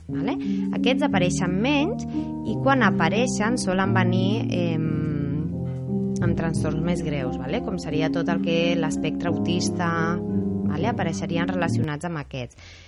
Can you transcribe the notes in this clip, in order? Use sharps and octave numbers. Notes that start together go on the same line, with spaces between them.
C#3
G3
C#4
D#2
D#3
A#3
D#4
C3
G3
C4
D#4
A#2
C#3
G#3
F2
F2
C3
G3
C#2
C#2
F3
C4
F4
C#3
G3
C#4
F4
G#2
F3
G#3
G2
G2
G3
C#4
A#2